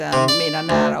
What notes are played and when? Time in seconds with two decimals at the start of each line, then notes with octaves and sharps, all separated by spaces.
0.13 C3
0.28 D5
0.70 D2